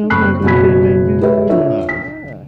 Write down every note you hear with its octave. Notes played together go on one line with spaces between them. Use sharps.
F#1 B5 C#6 F#6 C7
F#1 B2 F#4 B5 G#6 B6
G4 B4 C#5 E5
D4 F4 C#5 E5
B6